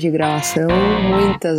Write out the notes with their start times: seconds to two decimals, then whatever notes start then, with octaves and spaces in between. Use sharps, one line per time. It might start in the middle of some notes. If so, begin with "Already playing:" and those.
0.22 G2 F4
0.69 A#1 F#4 A#4 C5 D5
1.12 C#2 A4 A#5 E6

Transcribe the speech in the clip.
de gravação, muitas